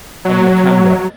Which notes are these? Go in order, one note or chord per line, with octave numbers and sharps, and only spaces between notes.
F#3